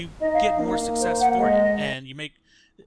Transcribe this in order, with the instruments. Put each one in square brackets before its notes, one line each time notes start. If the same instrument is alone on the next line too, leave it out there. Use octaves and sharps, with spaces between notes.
[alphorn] D#4 [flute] D#5
[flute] F5
[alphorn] A#3
[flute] C5
F#5
[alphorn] G#3 [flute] D#5